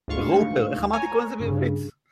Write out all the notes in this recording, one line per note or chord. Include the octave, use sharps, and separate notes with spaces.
D2 G#2 F4 F5 C#6
C#5 G#5 A#5
G2 C#3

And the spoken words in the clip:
רופר, איך אמרתי קוראים לזה בעברית?